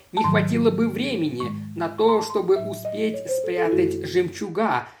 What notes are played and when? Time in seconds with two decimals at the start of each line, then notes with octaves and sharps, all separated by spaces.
0.17 A5
0.24 G#2 D#3 F#3 C6
1.40 G#2 D#3 G#3 C#6
1.98 C#6
2.09 C6
2.19 A5
2.30 C6
2.56 A2 F#3 E5
2.85 D#5
3.14 C#5
3.29 C5
3.44 A4
3.58 A4
3.66 E4
3.72 F#2 D#3 G#3 F#4